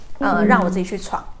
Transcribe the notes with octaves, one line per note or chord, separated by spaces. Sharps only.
C#4
G#3
F#3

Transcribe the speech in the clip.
嗯、呃让我自己去闯。